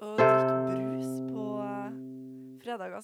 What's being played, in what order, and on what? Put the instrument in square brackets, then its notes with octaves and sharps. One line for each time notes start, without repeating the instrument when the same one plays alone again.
[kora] C3 A4 C5